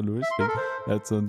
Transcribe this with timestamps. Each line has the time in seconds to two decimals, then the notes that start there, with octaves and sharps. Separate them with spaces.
0.22 E5
0.31 C6
0.40 A#4
0.48 A4
0.57 C5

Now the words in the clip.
lustig. Er hat so einen